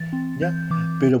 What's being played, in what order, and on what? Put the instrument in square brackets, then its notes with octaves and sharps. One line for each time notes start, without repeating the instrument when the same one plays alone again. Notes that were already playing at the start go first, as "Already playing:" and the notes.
Already playing: [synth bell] E3 A6
C4
E3 G6
E3 D6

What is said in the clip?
¿ya? Pero